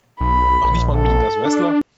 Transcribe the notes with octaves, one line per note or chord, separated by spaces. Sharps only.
B1 B5
A#1
A4
D4